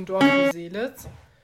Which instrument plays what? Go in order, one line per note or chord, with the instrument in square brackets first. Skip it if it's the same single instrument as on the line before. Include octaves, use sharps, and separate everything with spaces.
[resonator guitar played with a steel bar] C#4